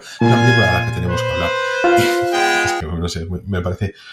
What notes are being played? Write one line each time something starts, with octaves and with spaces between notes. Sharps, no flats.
A#2 F4 G#5
B4 C5
F4 F5
G#3 B3 G5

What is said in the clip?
Es una película a la que tenemos que hablar. es que, no sé, me parece